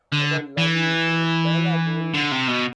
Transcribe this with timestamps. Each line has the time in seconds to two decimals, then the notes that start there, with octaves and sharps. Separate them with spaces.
0.12 D3
0.58 E3
2.14 D3
2.31 C3
2.48 B2